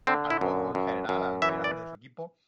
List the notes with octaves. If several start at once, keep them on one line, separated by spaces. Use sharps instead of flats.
D3 C4
E4
F#2
F#2
F#2
E3 E5
D5